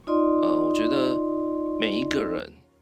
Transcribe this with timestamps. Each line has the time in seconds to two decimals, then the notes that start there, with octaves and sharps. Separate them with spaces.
0.07 D#4 F4 D5 D#5 C6